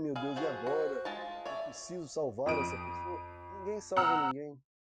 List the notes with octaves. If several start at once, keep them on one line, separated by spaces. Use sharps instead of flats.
G#4 F5
F3 F#4 G#4
F#4 C5
G#3 F4 A5
F5
C#5 D5 E5
F2 D#6 D7 D#7
F#5 A#5 E6 F6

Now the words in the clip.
meu Deus, e agora? Eu preciso salvar essa pessoa. Ninguém salva ninguém.